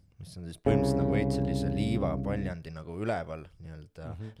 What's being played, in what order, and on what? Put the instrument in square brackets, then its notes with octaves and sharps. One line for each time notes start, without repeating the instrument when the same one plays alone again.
[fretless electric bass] C2 C#3